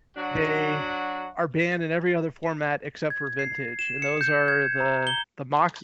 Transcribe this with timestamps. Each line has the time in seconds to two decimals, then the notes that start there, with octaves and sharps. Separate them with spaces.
0.17 F#3 D4 F#4
3.10 G#6
3.39 C7
3.79 E7
4.02 C#7
4.21 G6
4.48 G#6
4.80 A#5
5.07 G7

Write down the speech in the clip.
they are banned in every other format except for vintage, and those are the the mox